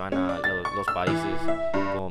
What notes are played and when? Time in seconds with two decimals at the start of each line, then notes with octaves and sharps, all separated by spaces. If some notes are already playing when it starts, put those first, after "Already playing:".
0.12 C#4
0.29 D5
0.44 A6
0.65 C#6
0.88 E6
1.07 E3
1.48 E5
1.74 G2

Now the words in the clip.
van a los, los países como